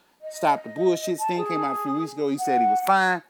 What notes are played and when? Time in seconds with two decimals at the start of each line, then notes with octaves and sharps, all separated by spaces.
0.21 D#5
1.18 A5
1.37 G#4
2.39 F#5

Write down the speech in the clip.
Stop the bullshit. Sting came out a few weeks ago. He said he was fine.